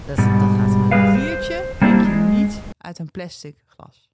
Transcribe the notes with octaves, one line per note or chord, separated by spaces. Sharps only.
G#2 B2 G3
G3 G4 G#4 B4 F5
C5
G3 A#3 C4 D4 E4 G4
G#3